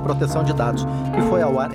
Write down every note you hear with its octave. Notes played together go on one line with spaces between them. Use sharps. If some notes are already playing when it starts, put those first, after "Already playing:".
Already playing: C#2 F3 A4
C#2
C3
G#4
A#2 A4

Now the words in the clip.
Proteção de Dados, que foi ao ar